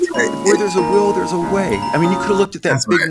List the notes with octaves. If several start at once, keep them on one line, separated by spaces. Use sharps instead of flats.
A#2 G#3 C#4 B5
G#5
G#5
G#5
D#2 D#3 A#3 D#4 A#5
A#5
D#2 C#3 G#3
B5
A#5
A#5
D#2 C#3 F#3 C#4 F4 D#6
F6